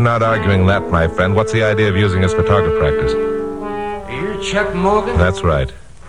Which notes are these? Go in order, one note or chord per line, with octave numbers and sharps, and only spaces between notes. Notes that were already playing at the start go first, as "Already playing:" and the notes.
E2 C#3 E3 A3
A#3
A3
G2 E3
G#3
G3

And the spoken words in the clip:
not arguing that, my friend. What's the idea of using us for target practice? You're Chuck Morgan? That's right.